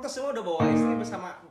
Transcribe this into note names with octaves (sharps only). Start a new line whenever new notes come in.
A#2 A#3 D#4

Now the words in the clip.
tuh semua udah bawa istri bersama